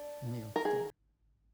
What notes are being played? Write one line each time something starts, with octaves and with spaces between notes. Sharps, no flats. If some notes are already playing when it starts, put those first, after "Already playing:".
Already playing: D4
A#4
G#4